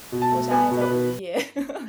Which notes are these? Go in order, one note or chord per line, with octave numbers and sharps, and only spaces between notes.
B2
A5
A3
B3 G#5
B2
B4
B2